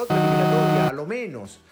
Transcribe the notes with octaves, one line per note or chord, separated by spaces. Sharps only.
D#3 F#3